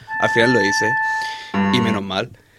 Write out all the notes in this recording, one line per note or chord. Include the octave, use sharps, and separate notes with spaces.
A5
G2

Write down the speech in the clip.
Al final lo hice. Y menos mal.